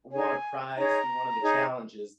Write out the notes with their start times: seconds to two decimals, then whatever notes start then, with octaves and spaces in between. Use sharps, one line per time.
0.11 D#4 G#4 C#5 G#5
0.76 D#4 G#4 C#5 A#5
1.41 D#4 G#4 C#5